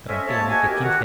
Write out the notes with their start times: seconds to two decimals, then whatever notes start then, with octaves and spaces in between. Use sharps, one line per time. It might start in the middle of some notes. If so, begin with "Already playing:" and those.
0.07 C4 C#4 A4 D#5 E5
0.27 C3 A#3 C#5 A5
0.48 G#2 F#4 A4 D#5 G#5
0.67 G4 A#4
0.82 D#3 F#4